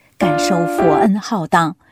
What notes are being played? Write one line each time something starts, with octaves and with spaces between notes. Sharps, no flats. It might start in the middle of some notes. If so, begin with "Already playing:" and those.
D4 F4
E4 G4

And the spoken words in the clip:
感受佛恩浩荡，